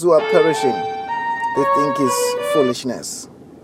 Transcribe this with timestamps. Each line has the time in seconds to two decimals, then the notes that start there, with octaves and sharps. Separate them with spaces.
0.18 A4
0.56 G5
1.09 A#5
1.57 C#5
2.04 B4
2.40 D5